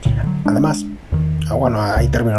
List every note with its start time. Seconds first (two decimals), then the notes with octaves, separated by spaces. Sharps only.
0.05 B1 A2 C#3
0.23 D3 F#3
0.45 G#3 D4
1.12 E2 D#3
1.96 C#2 C#3